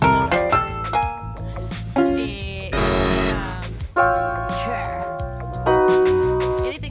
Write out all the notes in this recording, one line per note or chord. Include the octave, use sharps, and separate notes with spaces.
C2 A4 A#4
F3 G3 D5 C7
G3 A4 E6
A#3 G#5
C#4 F4
F#1 F#2 A2 C#3 D#5 E5
F4 C#5 E5 G5
D#4 F#4 B4 B5